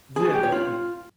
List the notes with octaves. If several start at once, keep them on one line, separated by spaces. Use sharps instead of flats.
G#4
F#4
G4
C#5
F4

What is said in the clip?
Sehr wichtig.